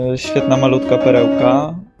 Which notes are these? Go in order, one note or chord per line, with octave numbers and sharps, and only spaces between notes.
D#4
C#4
C#4
D#4
C#4
C#4
D#4
C#4
C4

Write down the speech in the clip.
świetna malutka perełka.